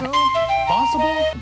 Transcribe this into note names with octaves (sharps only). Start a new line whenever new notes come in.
C6
E5
G5
A#5
D#5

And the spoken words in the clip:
So? Possible?